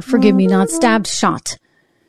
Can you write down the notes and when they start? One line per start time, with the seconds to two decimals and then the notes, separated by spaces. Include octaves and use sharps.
0.08 C4
0.43 A#4
0.71 E4